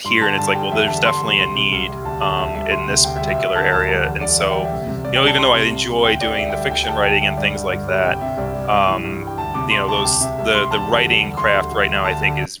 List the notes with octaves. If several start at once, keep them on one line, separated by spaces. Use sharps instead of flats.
G2 C6
D3 A5
G2 A5
G3 G5
E2 E5
D3 A5
E2 C6
G3
C2 C6
C3
C2
G3
D2 A5
D3 A5
D2 E5
G3 E5
D2 C6
C3
D2 G5
E5
G3
E5
D2 E5
D3 A5
D2 A5
G3 A5
E2
D3 D5
E2 E5
G3 G5
E5
C2
C3
C2 D5
G5
G3
A5
C2 C6
C3
C2
G3
D2 G5
D3 D5
D2 E5
G5
G3
G5
D2 G5
G5
D3 A5
D2 G5
G3 E5
G2 D5
D3
G2
G3
C2 G5
C3 E5
C2 D5
G3
G2
E3
G2
G3
G5
D2 A5
C3 D6
D2 C6
G3 A5
C2 G5
C3 E5
C2 E5
G3 C6
E2 A5
D3
E2
G3
D2 C6
D3
D2
G3
D2 A5
D3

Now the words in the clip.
here and it's like, well, there's definitely a need um, in this particular area. And so, Mm. you know, even though I enjoy doing the fiction writing and things like that, um, you know, those the the writing craft right now I think is